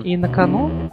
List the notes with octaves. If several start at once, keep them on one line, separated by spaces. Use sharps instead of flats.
D2 B2
A#1 C#3 C4 D4
D#2 E3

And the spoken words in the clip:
и на кону